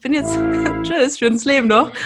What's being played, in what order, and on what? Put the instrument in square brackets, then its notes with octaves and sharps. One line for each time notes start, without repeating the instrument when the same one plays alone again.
[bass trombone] A1 [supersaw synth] E4 F5